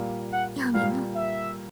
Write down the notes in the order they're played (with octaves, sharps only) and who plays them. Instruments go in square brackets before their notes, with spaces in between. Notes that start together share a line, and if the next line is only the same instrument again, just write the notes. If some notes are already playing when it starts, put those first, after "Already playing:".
Already playing: [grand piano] A#2 G3 A#3
[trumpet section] F#5
[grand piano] A#2 G3 A#3 [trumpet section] F5
[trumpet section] E5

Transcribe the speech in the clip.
要你弄，